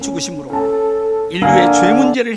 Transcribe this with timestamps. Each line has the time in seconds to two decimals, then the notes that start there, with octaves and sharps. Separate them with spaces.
0.01 C#4
0.50 C#4 A4 A5
1.42 D3 A#3 D4 G#5 E6 F6